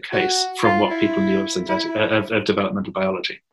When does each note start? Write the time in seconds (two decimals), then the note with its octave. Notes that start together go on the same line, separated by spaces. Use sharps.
0.12 F#4
0.64 F4
0.90 E4
1.69 E4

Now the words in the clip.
case from what people knew of, synthetic, uh, of, of developmental biology.